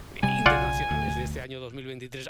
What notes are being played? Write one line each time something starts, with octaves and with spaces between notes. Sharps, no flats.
C3 G3 G#5
B1 C#3 F4 D5 F#5
D2